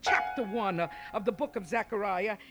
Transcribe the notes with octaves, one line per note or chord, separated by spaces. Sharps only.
F5 F#5 G#5 F#6 C#7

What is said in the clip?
chapter 1 uh, of the book of Zechariah,